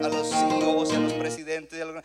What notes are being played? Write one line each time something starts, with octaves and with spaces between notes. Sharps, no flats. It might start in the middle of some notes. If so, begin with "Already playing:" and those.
Already playing: A#2 A#3 D#4
A#5
F2 D#3 A#3 D#4 G5
C5
D#5
A#2 A#3 D#4 C5
D#4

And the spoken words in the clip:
a los CEOs y a los presidentes,